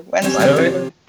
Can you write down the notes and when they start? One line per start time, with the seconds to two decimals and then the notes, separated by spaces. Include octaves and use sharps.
0.22 C4 C#4 G4 C5 D5 G#5
0.40 D#3 F3 G3 A#3 C4 C#4
0.56 C3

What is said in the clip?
Bueno, es una película.